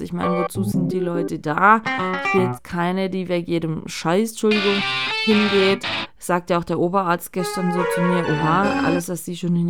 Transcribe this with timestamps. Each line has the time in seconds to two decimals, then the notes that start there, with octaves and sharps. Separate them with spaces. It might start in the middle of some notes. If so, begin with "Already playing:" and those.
0.23 B4 D5 G5 C#6 D6
0.55 A2 G3 G#3
0.74 D3 E3 F#3 C4
0.91 F#4
1.15 D4 G4
1.87 C4
1.99 F#3
2.14 C#4
2.25 G4
2.38 B2
4.52 D4 F4
4.78 C3 G4
5.08 G#4 A4
5.31 A#2 G3
5.84 F#2 A2
7.38 G#4
7.76 A#4 B4 C#5
8.22 D#2 D3 A5 F#6
8.61 F#2 C4 C#4 G6 D#7 E7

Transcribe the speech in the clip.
Ich meine, wozu sind die Leute da? Ich bin jetzt keine, die wegen jedem Scheiß, Entschuldigung, hingeht. Sagt ja auch der Oberarzt gestern so zu mir, oha, alles, was sie schon in